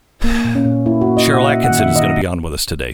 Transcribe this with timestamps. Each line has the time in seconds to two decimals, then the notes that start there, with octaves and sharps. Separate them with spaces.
0.24 A#3
0.44 A#2
0.55 C#4
0.65 A#2
0.86 A#3 E4
1.01 F#4
1.07 A#3
1.17 D#5
1.28 A#2
1.34 F#5
1.49 A#3 E5
1.64 F#5
1.70 D#3
1.80 E5
1.90 D#3
1.96 D#5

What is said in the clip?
Sharyl Attkisson is going to be on with us today.